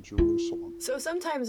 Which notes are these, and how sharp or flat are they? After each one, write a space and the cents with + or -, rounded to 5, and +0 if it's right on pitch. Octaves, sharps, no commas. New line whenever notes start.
F4 -45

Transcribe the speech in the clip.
Jerusalem. So sometimes